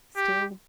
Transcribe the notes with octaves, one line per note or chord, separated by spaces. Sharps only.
G4